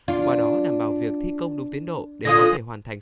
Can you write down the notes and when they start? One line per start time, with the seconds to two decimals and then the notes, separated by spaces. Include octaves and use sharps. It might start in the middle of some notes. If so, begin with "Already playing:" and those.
0.08 D4 F4
2.25 D3 C#4 F4 D#6 A#6